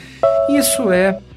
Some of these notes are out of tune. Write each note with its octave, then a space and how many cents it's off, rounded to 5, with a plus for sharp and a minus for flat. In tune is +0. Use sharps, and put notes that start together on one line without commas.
C#5 +0 E5 +5